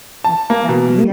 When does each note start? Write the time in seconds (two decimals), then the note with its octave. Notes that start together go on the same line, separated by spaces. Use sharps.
0.24 A5
0.50 A#3
0.69 B2